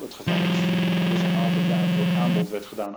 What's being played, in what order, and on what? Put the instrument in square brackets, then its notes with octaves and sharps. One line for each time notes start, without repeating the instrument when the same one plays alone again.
[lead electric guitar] F3 G3